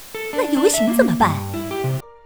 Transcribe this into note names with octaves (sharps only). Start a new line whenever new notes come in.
A4
D4
D4
E5
A#3
G2
E4
G4
C3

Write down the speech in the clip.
那游行怎么办？”